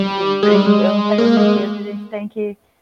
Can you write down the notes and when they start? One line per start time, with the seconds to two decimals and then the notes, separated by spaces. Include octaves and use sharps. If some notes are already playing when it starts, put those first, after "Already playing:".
Already playing: G3
0.43 G#3
0.55 G3
0.67 G#3
1.18 A#3
1.37 G#3